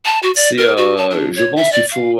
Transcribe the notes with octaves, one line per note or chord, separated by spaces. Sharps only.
A5
F#4
D5
A#4
F#4
A5
D4
C#5
E5
D5
F5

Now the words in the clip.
c'est, euh, je pense qu'il faut.